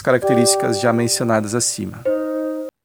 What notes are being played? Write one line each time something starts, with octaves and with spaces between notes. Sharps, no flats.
G4 D5
D#4 C5